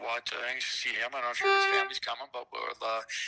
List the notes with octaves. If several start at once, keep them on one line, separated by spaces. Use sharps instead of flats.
G4